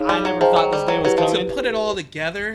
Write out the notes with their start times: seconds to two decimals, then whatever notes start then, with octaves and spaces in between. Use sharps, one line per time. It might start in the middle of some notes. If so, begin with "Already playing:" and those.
Already playing: D#4 G#4 C#5 F5
0.09 G3
0.25 F#3
0.41 F3 G#4 C5 D#5 G5 A#5
0.56 F#3
0.73 G3
0.88 F#3
1.04 F#3 E4 G4 B4
1.18 F3